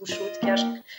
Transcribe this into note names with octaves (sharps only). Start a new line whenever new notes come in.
F4 D#5
A#3 A#4 G5